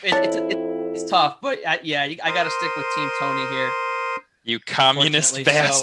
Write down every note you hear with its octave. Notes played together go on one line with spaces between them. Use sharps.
F2 D4 E4 C#5 A6
A#4 C5 C6 D#6